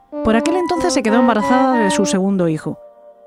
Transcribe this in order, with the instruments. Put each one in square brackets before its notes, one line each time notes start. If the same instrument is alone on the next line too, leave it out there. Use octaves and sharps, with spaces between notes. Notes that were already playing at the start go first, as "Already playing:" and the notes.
[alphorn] D4
[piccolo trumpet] B5
[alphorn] C4
[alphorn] C4 [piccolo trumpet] A#5
[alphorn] C#4 [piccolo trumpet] B5
[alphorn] D4 [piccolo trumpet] A#5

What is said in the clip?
Por aquel entonces se quedó embarazada de su segundo hijo.